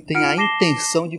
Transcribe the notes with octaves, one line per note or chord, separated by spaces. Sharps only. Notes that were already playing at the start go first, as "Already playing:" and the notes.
D#4 F4 F#5 F6 C#7 D7
A5 D6 A#6 C7 E7 G7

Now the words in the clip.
tem a intenção de